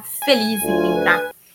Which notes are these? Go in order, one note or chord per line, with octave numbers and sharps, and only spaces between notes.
G#5
D2 F4
B4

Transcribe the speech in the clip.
feliz em lembrar,